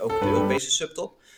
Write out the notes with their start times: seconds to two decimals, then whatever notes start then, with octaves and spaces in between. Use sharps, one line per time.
0.10 A4
0.21 G2 B4
0.36 G3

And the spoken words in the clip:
ook de Europese subtop?